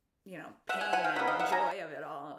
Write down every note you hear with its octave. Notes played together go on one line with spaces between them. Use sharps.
E5 F#5
F#5 G#5
F#5 G#5
F5 G5
D#3 G3 B3 E5 F#5
D#5 F5
E5 F#5
G#5 A#5